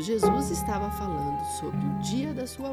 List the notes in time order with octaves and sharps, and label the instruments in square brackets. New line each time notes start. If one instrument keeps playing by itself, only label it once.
[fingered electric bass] D2 F#3 G#3 [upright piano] G#4
[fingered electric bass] D3 G3